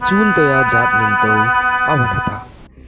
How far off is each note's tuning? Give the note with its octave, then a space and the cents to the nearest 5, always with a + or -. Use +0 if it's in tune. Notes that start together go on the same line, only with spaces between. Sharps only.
B3 +20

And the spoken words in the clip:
chun taya jat nintau, awanata. nata.